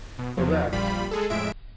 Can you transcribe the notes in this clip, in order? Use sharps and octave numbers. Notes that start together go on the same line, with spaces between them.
B2
E2 F3 F#3
A#1 G3 F4 B5
G#3 G#4 A4
F2 A2 G#3 E5 D7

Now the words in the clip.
وبعد